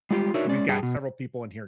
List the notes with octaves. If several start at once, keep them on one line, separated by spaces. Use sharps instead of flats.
G3 G#3 F4 G4
D4 D#4 F#4 A#4 C#5 E5
G#3 C#4 D5
G2 G3 G#4 G5 A5
B2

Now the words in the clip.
we've got several people in here.